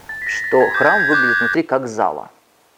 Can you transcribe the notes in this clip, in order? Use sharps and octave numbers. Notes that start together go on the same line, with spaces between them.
A6
B6
A#6
A#6
A6
G#6
G6
G#6
G6
G#6
D6 F#6 G6
G#6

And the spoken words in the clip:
что храм выглядит внутри как зала.